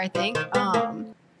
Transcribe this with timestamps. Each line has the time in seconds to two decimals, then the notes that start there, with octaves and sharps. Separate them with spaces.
0.15 F3
0.35 D#3
0.55 B3
0.74 A#3